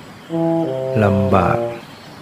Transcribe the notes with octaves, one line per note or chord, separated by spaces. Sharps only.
E3
C3
A#2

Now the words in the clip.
ลำบาก